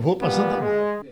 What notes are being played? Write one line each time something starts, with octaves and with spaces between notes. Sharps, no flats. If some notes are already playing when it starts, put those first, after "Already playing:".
A#2 G3 A#3 B3
G#3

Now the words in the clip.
vou para Santa Amaro.